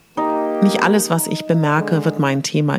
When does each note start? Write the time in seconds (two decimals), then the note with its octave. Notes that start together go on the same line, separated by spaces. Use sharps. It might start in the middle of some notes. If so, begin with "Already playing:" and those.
0.17 A#3 D#4 G4
1.77 D3 G#3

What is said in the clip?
Nicht alles, was ich bemerke, wird mein Thema.